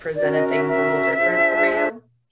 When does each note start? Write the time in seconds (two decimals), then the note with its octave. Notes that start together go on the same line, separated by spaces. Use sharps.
0.15 C#4 F#4 A#4 D5
0.33 D#5
0.49 E5
0.66 E5
1.17 D4 F4 G#4 C5